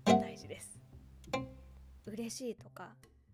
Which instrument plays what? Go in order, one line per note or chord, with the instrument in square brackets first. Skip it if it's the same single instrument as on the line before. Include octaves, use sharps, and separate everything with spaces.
[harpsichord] G3 A#3 C4 E5 F#5
C4